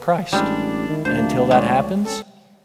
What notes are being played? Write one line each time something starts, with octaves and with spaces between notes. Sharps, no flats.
A1 G3 G#3 D4 D5
D#3 E4
D2 C3 F3 A#3 D4 C5
F3 G#3 C#5 D5
C4 C#4 A4